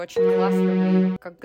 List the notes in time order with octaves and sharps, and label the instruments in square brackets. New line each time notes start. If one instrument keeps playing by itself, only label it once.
[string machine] F#3 [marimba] A#4